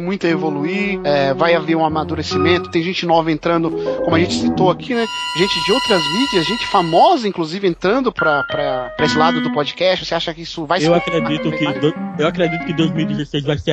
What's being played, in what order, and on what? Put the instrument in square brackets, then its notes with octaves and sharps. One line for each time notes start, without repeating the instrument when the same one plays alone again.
[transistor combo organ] F#3
F2
F#2 F#4 D#6
[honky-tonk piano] E3
G#4
C5
C5
G2
E2
E2
D#3
[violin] B5 F6
[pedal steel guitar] F6
D#5
B3
[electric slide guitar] G5
C#5
A#3
C5
C5
C#4
G3
F3
F5
C#4
F#3
G#3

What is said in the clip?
muito a evoluir? É, vai haver um amadurecimento? Tem gente nova entrando, como a gente citou aqui, né? Gente de outras mídias, gente famosa, inclusive, entrando pra, pra, pra esse lado do podcast. Você acha que isso vai Eu acredito que do, eu acredito que 2016 vai ser